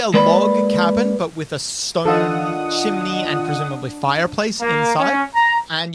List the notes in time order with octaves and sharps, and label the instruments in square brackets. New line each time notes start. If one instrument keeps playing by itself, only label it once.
[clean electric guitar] G#3 A#3 B4 D5 B5
[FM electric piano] D#3 F4 D#5 [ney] D4 [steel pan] A4 [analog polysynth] F#5 D#6
[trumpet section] A#3
C#4
A#5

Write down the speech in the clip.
a log cabin, but with a stone chimney and presumably fireplace inside. And